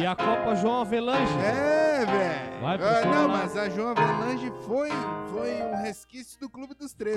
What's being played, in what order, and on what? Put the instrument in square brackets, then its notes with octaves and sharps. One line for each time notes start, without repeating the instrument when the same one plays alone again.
[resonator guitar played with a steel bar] B2 G#3 C4 F4 G#4 [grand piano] F5
[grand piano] D#5
F5
[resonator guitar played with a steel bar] F2 D3 F3 G#3 C4 [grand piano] G#5
[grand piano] G5
D#5
F5
G#5
[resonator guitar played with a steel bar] C3 F3 C4 [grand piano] G5
[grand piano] D#5
[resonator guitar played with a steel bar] D3 G#3 D4 G4 [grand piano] F5
[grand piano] D5
[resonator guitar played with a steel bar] C3 D#3 B3 F4 G#4 [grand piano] C6
[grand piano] D6
C6
[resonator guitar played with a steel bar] G#2 D#3 G#3
[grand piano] D5
D#5
F5
G5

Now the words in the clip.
E a Copa João Avelange. É, velho. Vai, Ah, procura Não, lá. mas a João Avelange foi, foi um resquício do Clube dos 13.